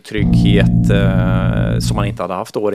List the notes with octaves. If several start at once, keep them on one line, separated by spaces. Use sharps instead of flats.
E1 A#1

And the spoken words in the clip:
trygghet eh, som han inte hade haft år